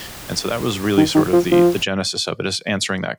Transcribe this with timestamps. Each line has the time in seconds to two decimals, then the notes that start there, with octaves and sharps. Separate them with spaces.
0.98 D#3
1.15 D#3
1.33 F3
1.52 F3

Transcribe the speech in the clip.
And so that was really sort of the the genesis of it is answering that